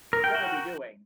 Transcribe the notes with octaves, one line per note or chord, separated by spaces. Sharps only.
A#4
G5
F#4